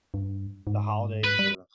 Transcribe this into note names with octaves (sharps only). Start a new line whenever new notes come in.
G2
G#2
B4
G3